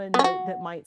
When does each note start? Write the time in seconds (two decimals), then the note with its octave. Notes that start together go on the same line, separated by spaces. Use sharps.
0.14 B3
0.19 C#4
0.24 F#4